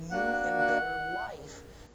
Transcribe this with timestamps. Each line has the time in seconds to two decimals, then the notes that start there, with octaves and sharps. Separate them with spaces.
0.11 A#3 D4 F#4 F#5
0.59 F#5